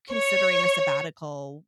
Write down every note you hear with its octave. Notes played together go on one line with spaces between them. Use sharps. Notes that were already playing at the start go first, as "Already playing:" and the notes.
C#5